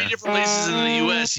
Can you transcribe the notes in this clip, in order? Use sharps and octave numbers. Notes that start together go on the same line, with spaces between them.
G#3
A#3